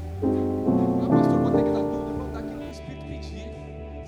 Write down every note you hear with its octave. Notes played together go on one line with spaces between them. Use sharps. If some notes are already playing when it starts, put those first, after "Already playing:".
G#3 C4 D#4 F#4
B2 F#3 A3 C4 F4
C3 E3 A3 D4 F4
A3 D4 G4 A#4 D5